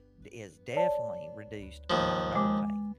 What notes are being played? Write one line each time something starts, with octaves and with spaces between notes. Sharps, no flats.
C#5 D5 A5
D#2 F3
G#3 D6